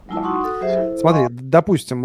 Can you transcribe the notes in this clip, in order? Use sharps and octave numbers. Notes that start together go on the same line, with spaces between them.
F#3 G#3 E4 F4 A5 E6
D#4 F#4 F#5 C6 C#6 D#6
F#4 A4 F#5 D#6
F#3 G4 G#4 C5 E5
E4 A4 C5
D#5 F5 G#5 C6 C#6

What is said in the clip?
да. Все. Смотри, допустим,